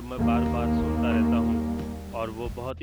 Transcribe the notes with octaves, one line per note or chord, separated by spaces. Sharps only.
D#2 A#3